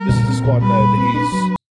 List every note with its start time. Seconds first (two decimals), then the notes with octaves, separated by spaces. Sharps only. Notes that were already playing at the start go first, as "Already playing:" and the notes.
Already playing: G3 A#4
0.09 A#2
0.27 C4
0.44 A#2
0.62 G3 B4
0.79 A#2
0.97 C4
1.15 D4
1.32 F#3